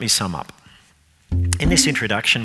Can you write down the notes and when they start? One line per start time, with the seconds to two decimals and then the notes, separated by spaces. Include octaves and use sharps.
1.32 F2
1.64 C4 C#4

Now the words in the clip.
me sum up. In this introduction,